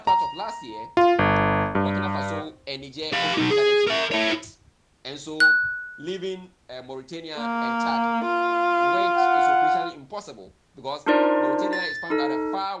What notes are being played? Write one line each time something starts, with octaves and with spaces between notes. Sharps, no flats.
A#5
F4
G1
G2
G4 F5
B1 D#4
G#4
A#4 E5
E4 C#5
F#6
A#3
F4
F#5
D4 D#4 F4 A#4 C5 D5
A6
D#4 A4